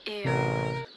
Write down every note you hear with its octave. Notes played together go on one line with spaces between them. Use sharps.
A1 C3 A#4